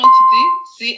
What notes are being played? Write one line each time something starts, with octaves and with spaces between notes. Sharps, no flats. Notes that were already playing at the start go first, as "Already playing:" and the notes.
C6